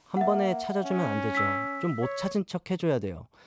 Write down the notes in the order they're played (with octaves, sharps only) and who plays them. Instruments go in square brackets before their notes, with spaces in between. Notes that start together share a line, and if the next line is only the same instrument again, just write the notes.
[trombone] A#3 [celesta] E5 F#5
[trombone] C#4
[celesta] E6 B6
[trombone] C#5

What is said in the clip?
한 번에 찾아주면 안 되죠. 좀 못 찾은 척 해줘야 돼요.